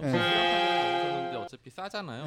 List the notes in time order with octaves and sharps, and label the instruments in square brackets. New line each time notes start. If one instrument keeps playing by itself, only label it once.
[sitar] F3 [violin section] G#4 F5 G5